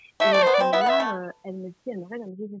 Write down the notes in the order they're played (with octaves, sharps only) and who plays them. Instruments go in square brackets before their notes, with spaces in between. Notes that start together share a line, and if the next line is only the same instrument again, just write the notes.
[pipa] A3 [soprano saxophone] E5
[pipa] A3 [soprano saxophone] D5
[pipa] B3 [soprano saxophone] C5
[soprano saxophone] D5
[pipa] C4
[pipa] B3 [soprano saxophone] E5
[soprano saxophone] F#5
[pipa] B3 [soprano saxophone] E5
[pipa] A3